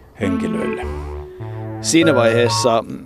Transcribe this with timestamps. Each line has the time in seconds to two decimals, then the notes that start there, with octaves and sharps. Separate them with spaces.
0.22 A3
0.62 F#4
0.82 D2
1.40 A2
2.01 A2 C#5 F6
2.46 A#5 C#6